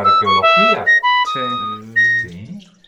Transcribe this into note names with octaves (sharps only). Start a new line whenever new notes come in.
E6
C#6
E5
A#6
B5
D#6
A#6